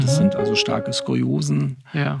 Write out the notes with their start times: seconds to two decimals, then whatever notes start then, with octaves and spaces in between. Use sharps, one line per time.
0.08 C#4
0.39 G#4
0.69 C#4